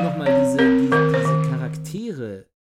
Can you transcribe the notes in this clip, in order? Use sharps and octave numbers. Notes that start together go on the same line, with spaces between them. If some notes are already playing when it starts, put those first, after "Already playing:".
Already playing: F3 F5
C4 C#5
C4 A#4
D#3 A#4
C5
D#3